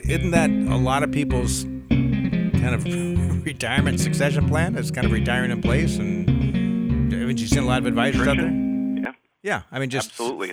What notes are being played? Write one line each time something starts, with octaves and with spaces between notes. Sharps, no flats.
C2 C3
G#3 C4
C2 C3
C2 C3
C2 C3 A#3 C#4
G#3 C4
F#3
F3 G#3
F2 C3 D#3 F#3
F3
F2 C3
F2 C3 G#3
F#3
F3
D#3 F#3
F2 C3
C#2 C3 F3 G#3
C#2 C3 F3 G#3
C#2 C3 A#3
G#3
F#3 A#3
C#2 C3
C2 C3 A#3 C#4
C2 C3 G#3 C4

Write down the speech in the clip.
Isn't that a lot of people's kind of retirement succession plan? It's kind of retiring in place, and haven't you seen a lot of advisors out there? Yeah, Yeah, I mean, just absolutely.